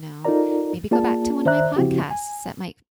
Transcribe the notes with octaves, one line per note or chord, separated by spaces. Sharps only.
D#4 F4 A4 A#4 D5 A#5
A#3 F4 G#4 D5 A5
D#3 C5 D5 E5 A#5 F#6
C#3 F3 C4 E4 F#4 G4
G#5